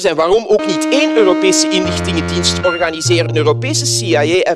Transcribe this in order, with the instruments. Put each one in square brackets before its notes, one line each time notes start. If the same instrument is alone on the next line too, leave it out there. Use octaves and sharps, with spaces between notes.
[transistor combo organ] D#4
F2
F6
[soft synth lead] A#2